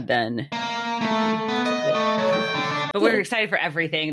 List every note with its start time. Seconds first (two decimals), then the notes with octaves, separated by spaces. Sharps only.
0.52 A#3
1.01 A3
1.48 B3
1.66 D#5
1.94 A3
2.18 F#3
2.33 G5
2.55 D3
2.72 D4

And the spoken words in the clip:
Than than Kona. So. Yeah. But we're excited for everything.